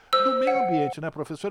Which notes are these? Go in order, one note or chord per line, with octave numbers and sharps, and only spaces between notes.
C5 E6
F#5